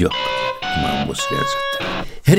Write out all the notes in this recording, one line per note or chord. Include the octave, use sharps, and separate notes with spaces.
C5 B5
G2 F#5
C#5
C2 F#2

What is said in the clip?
yok diyor İmam Busri Hazretleri. Her